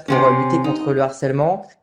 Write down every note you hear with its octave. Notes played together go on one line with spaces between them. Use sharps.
C3 C4 C#4
D#4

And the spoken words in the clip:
pour lutter contre le harcèlement.